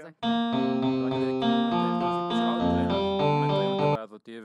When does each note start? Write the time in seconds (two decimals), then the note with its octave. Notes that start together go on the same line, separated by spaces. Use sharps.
0.23 A#3
0.53 C3
0.83 C3
1.11 C3
1.42 A#3
1.72 F3
2.01 F3
2.30 A#3
2.60 F2
2.90 G3
3.19 D3
3.49 G3
3.79 D3